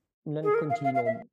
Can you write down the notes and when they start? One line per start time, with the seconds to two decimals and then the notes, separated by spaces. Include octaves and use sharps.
0.43 G#4
0.54 A#4
0.70 F5
0.84 F5
0.95 F5
1.06 E5